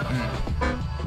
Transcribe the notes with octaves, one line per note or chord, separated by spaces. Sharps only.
G#2 C#3 F3 B3